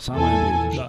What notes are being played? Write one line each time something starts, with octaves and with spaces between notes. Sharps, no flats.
E2 A#2 E4 A4 G#5